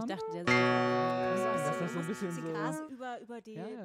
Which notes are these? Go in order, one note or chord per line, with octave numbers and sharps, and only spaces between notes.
A4
B2 F#4 C#5 C7
D#4